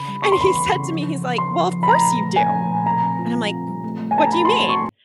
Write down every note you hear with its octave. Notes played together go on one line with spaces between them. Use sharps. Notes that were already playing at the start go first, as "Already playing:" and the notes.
Already playing: C#3 B5
G3
B3 C#6
C6
E3 B5
E3
C#3
F3
C#4
C#3
C#3 C6
F3
F3
B5
A3 A#5
A#2
A3
A#2 G#5
F3
A#2
B2 A#5
C4
F4
G3
C4
G3
A3
A3
G#5
D4 A5
A#5
F#4 B5
C6
F#4
C6
F#4 C#6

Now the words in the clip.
And he said to me, he's like, well, of course you do. And I'm like, what do you mean?